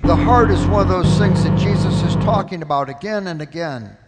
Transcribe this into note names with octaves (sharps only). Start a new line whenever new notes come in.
F#1 F2 D4
A#1 G#2 D#3 F#3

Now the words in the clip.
The heart is one of those things that Jesus is talking about again and again.